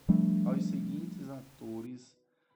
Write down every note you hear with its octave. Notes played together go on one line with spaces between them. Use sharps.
F3 G3 A3 D4